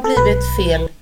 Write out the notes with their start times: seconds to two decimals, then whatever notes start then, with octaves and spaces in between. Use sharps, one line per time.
0.04 A4
0.17 B1 B4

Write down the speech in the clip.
blivit fel.